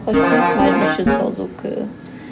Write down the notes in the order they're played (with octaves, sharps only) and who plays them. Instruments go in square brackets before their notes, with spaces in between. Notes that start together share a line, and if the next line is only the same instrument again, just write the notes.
[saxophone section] D#3 [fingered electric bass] C#4
[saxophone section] F3
D#3
F3
D#3
F3
[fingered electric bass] C#4
[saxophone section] D#3
F3
D#3
[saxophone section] C#3 [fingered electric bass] A#3